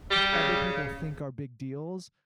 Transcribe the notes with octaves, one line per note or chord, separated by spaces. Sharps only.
G3
C#3